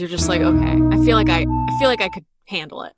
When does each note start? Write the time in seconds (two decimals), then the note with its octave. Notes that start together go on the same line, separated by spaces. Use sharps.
0.18 E2 E3 D#4
0.51 B1
1.49 A5